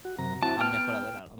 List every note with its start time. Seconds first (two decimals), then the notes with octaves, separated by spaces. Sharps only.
0.05 F#4
0.19 F#2 C3 A#5
0.43 C4 E4 F#4 A5
0.60 B3 G5 F6